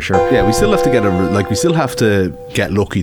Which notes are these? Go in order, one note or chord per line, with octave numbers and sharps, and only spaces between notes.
F4 B4 G5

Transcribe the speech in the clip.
sure. Yeah, we still have to get a re- like we still have to get lucky